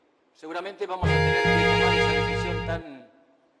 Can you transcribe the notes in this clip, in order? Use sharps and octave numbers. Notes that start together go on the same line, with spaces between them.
F2 C3 D#3 G#4 A#4 F5
A1 G#2 F3